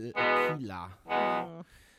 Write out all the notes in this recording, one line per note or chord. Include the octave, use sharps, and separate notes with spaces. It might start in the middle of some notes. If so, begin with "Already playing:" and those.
E2 B2 G#3 B3
E2 B2 G#3 B3